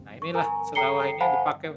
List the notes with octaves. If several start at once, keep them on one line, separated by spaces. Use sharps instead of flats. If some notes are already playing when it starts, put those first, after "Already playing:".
C#6
A#4 G#5 A#5
A4 G5 A#5 C7 C#7 G7
C5 F5 F#5 G#5 A5 B5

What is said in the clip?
Nah inilah Selawah ini yang dipakai